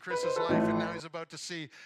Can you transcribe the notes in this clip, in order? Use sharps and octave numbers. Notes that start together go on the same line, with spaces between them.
B4
C5
A4 B4
A1 A2 F3 A3